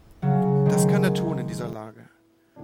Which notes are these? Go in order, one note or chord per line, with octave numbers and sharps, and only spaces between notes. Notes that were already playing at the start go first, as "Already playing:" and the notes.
C#3 F#3
D#3 G#3